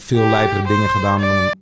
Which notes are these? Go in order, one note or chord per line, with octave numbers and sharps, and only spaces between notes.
G4
C5
D5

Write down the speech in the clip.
veel lijpere dingen gedaan dan